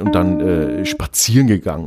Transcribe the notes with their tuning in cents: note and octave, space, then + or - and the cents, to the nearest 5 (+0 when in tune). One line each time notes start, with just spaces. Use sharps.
D4 +45